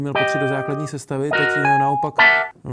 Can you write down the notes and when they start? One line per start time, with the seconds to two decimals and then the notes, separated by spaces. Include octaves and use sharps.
0.15 G4 D#5
1.31 F#4 A#4 D#5
1.65 G#5
2.18 G4 A#4 E5 F#5 A5